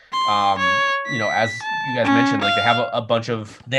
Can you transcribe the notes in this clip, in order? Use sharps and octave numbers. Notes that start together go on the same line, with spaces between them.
C6
C#5
B6
A5
C#4
F5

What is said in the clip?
Um you know, as you guys mentioned, like they have a, a bunch of they